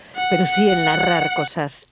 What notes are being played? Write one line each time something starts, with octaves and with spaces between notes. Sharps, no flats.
F#5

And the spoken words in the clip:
pero sí el narrar cosas.